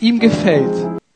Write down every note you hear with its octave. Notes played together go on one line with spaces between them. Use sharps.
E3 A3 D4 F#4
F3 G#3 C4 D#4 G#4
E4 G#4